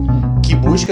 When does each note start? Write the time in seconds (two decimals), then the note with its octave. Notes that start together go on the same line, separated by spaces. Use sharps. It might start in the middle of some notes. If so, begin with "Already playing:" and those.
Already playing: B1 C#4
0.08 B2
0.23 B2
0.37 B1
0.52 B2
0.66 A#2 F3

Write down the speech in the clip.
uhum. que busca